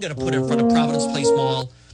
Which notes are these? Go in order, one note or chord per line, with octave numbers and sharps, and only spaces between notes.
C3
A#3
C#4
A#4